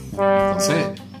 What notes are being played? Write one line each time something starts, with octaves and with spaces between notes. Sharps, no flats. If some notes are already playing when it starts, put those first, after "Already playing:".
G3
G3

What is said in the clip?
Entonces,